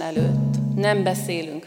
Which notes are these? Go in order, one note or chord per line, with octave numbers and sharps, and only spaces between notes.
C#3 G#3 A#3